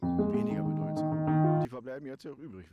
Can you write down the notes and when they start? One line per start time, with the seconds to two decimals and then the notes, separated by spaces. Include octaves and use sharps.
0.02 F2
0.18 G#3
0.34 G#3
0.50 D#3
0.65 D#3
0.81 D#3
0.97 D#3
1.12 D#3
1.27 D#3
1.44 F4